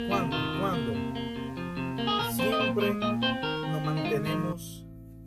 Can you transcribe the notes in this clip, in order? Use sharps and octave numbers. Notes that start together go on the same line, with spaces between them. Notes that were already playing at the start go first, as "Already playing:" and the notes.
Already playing: A#3
C3 F4
D#3 F4
C3
A#3
C3
A#3
C3
F3
C3
A#3
G#4
A#2 A#4
C4 C5
D#5
A#2 C5
G#3 C5
A#2 D#5
C4 C5
D#3 A#4
C4
D#3
D#4
G#3 F4
D#3 D#4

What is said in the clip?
cuándo? ¿Y cuándo? Y siempre nos mantenemos